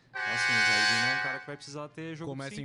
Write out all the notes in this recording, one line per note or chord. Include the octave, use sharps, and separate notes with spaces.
F#4 G4 C5 F#5 G#5